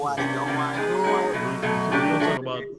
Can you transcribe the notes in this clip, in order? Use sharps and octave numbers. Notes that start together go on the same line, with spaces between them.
C3 E3 G3 A#3 C#4
C3 E3 G3 A#3 C#4
G#3 B3 D#4 G#4
G#3 B3 D#4 G#4
B2 F#3 A3
B2 F#3 A3
F#3 A3 D4 G4
F#3 A3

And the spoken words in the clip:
watch, don't watch, don't Girl. watch. We, we don't talk about